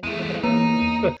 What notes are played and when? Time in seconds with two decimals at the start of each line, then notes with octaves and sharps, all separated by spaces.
0.03 E2 G#3 A3
0.43 A#3 D#4 B4 C#5 A#5